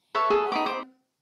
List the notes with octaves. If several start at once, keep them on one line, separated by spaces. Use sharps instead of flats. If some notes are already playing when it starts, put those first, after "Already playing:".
A4 B4 C#5 E5
G#4 A4 B5
D#4 B5 D6
C5 D6